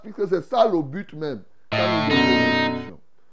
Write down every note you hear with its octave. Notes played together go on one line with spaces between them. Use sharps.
A2 D#5
F#2 B2 D3 D#4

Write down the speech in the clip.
puisque c'est ça le but même quand il donne ces instructions.